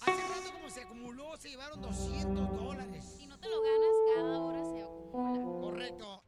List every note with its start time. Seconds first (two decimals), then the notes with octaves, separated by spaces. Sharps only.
0.07 F#4
1.75 B1 F2 G3
3.45 A4
4.15 E3
5.14 B3
5.44 F3